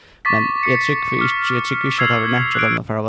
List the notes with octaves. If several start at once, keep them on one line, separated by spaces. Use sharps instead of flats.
C#6 D6 A6 B6
D6 C#7
D6 F6
E6 G#6 C7 F7
F#6 D7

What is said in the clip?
men jag tycker vi inte jag tycker inte att det har nämnt att de för